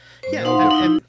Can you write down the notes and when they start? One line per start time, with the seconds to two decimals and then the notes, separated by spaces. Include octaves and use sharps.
0.23 C5
0.45 D#4 F5 F#5 C6
0.71 D#4 E4